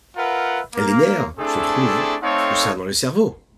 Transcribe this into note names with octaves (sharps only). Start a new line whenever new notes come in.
F4 A#4 B4 E5 F#5
A#3 A#4
A3 C4 D4 E4 G#4 A4
A3 C4 D#4 A4 C#5 F5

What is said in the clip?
les nerfs, se trouvent où ça dans le cerveau.